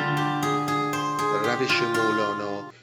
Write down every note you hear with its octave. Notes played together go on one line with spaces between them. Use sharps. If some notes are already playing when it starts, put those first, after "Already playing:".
Already playing: D3 G3 F4
G4
G#4
G#4
C5
G#4
G4
F4
F4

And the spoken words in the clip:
روش مولانا